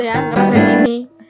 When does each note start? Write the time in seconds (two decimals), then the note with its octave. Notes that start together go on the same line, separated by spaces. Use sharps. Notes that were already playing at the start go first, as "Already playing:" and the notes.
0.14 D#3
0.36 D#3 G3 B3 F#4 G5
0.54 G3 A3 B3 D4 E4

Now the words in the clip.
ya ngerasain Heeh. ini.